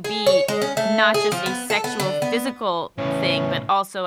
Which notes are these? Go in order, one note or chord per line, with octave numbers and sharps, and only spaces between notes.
G#4
C#5
G#3
C#4
A3
G#4
F3
B3
A4
B3
D3
B3
A2 C#3 E3 C#4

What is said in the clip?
be not just a sexual, physical thing, but also